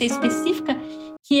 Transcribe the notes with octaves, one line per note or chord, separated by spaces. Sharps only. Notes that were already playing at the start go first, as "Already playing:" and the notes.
Already playing: C#3
C#4
C#3 G#3 D#4 F#4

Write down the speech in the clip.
específica que,